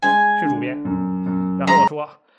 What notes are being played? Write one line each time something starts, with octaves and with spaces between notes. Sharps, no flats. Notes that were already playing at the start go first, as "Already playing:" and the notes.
G#3 G#5
D3
F#2
F#2
G#3 A#5